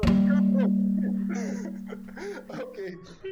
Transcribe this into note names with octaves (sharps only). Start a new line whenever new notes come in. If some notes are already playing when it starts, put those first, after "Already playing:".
G3 A#3